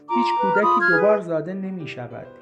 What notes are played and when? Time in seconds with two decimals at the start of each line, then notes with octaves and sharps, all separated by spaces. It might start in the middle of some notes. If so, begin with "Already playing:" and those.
0.08 F4 A#5 D6
0.36 B4
0.54 F6
0.62 F4 B5 D#6
0.80 F6 G#6
0.88 G#4 B4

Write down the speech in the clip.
هیچ کودکی دوبار زاده نمی شود.